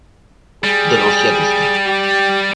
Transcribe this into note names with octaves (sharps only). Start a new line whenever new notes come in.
G3 G#4
G4